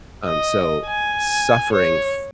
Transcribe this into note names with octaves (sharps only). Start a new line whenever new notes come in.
D#5
G#5
C#5